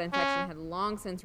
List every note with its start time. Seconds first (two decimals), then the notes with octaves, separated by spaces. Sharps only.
0.13 C#4